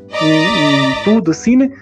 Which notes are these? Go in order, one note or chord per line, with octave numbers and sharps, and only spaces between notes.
D5 D#5 A#5 D6 A6 B6